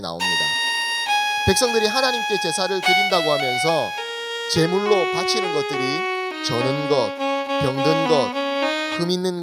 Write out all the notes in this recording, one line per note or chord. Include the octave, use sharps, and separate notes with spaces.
A#5
G#5
G#5
F#5
E5
F#5
G#5
A#4
G#4
F#4
G#4
F#4
D#4
C#4
C#4
C#4
C#4
B3
C#4
D#4